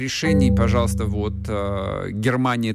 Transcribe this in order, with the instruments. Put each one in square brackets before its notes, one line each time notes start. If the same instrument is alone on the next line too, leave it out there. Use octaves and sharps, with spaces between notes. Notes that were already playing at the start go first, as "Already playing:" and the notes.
[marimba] D#2 G#2 G3 B4